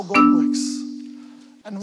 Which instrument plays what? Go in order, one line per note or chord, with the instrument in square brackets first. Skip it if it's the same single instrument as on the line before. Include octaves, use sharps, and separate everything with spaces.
[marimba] B3 D4 E6